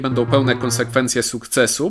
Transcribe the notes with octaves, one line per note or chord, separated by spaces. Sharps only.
A#2
A#2
B2
A#2